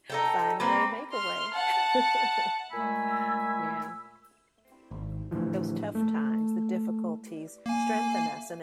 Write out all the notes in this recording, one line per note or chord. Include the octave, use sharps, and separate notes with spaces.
D#4 A4 G5
A#3 C4 B4
C6 F6
F#5 A5
A#2 G#3 A3 G#5 B5 E6
G#1
A2 D3 E3 F3
A3
A#3 G#5